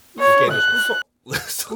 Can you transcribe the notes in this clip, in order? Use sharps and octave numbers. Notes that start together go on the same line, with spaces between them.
C#5
F#6